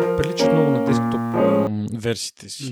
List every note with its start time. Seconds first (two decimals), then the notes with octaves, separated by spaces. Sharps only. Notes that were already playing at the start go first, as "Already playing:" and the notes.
Already playing: F3 A#4
0.39 A#3 C#4
0.87 A#2
1.34 F3 G#3 C#4